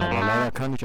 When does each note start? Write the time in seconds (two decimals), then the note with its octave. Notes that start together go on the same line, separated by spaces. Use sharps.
0.01 F3
0.11 A#2
0.22 A3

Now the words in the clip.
aber leider kann ich